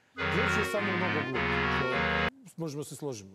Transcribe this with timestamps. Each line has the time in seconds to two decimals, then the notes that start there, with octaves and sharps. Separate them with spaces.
0.17 F2 D#3 F#3 G#4 B4
0.46 F#4 A#4
0.75 G#2 F3 G#3 B3 F4 G#4
1.04 F4
1.33 D#2 C#3 F#3 B3 F4 G#4
1.62 F#4 A#4
1.91 D#2 D#3 F#3 A#3 G#4 B4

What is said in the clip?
Treći je samo mnogo glup, što možemo se složimo.